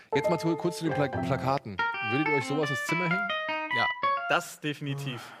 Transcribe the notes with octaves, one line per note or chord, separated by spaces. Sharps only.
A4 C7
D#5
G4 C5 G5
F2 C3 E5 G5
A#4
G4
A4
C4
D5
E4
F5
D#5
D#4
B5
C#5
F5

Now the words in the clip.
Jetzt mal zu, kurz zu den Pla Plakaten. Würdet ihr euch sowas ins Zimmer hängen? Ja. Das definitiv.